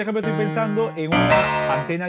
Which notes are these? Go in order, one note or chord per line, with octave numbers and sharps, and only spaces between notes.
D#3
B1 D4 D7
D2 D#5 A#5 C6 B6 E7